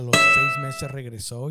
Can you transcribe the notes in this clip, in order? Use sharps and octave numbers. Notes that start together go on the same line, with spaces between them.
E5